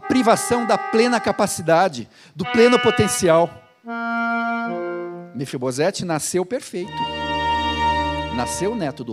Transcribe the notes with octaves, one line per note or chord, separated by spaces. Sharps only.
G4 G#4
B3
A#3
F3
D#2 D4 A#4 A#5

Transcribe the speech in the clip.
privação da plena capacidade, do pleno potencial. Mefibosete nasceu perfeito. Nasceu neto do